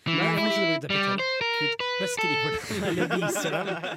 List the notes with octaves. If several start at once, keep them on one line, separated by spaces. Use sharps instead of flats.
E3
E4
G3
C5
A#4
B4
A4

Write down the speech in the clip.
Men Ja, jeg må slutte å bruke depiktere. Gud, beskriver dem eller viser dem.